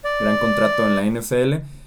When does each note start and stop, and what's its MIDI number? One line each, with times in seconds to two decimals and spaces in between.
0.04 0.99 74